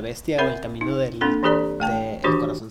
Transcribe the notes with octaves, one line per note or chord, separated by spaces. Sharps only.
C4 A#4 E5 F#5 B5
D#4
A#3 C4 D4 A4 C6
E3 D4 G4 A4 D5 A#5
A3 G5 A5
D#3 E3 D4 F#4 G4 B4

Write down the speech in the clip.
bestia o el camino del de el corazón